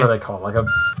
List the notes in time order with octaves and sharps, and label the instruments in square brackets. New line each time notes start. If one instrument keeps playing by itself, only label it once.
[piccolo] F6